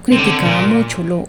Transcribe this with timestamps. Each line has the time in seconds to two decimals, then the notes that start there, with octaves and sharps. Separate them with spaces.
0.12 C3
0.18 D3
0.45 A#2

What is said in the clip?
criticaba mucho, lo,